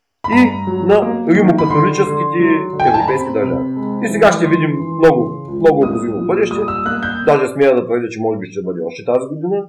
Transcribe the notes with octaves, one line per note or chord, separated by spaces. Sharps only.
B5
G2 A#5
F#3
A#3
D#3
B5
D3 C6
D3
F#3
D3
G5
G#5
A5
A#5
C4 B5
C3
G#3
E3
E3 C6
E3
C#3
C#2
C2 D#6
A#2
G3 D#6
E6
A#3 F#6
G6